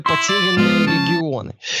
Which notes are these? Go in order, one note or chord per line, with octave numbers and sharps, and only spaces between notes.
E4 C6
D5
G#2 G#3 B3 F4
F3 C#4 A5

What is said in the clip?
потерянные регионы.